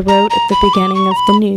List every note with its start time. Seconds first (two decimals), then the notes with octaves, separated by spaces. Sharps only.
0.08 A#5
0.30 A#5
0.51 B5
0.73 D6
0.95 C#6
1.11 A#5
1.17 B5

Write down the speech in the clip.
wrote at the beginning of the new